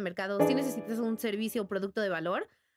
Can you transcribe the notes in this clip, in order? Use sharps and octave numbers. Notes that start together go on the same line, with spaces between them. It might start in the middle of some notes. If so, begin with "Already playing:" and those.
E3 D4 G#4 D5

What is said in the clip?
mercado, si necesitas un servicio o producto de valor,